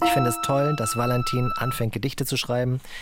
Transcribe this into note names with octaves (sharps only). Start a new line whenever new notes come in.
E4 F5 A#5 E6